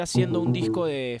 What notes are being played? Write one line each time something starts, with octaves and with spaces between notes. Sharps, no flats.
B2
A2
B2
A2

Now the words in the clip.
haciendo un disco de